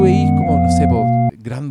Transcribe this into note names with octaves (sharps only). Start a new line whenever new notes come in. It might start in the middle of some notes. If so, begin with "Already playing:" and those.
Already playing: F#2 D#3 G#3 B3 F#5
F2 F3 B3 F5
B2 A#3 F5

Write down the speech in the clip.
veis como, no sé, po, Grand